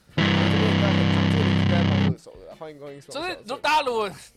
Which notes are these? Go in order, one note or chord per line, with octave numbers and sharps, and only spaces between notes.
G2 E3